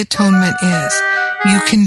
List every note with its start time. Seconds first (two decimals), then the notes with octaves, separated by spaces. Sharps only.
0.16 D5
0.33 F#5
0.73 D#5
0.90 G4
1.17 F#5
1.40 G#4
1.53 D#4